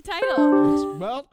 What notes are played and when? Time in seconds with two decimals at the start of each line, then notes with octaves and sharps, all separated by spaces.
0.22 C5
0.38 D4
0.52 G4